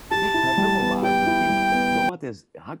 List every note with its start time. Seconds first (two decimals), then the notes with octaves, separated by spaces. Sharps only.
0.11 G4 A5
0.34 E4
0.57 G3
0.80 B3
1.03 G4 G5
1.26 E4
1.49 G3
1.72 B3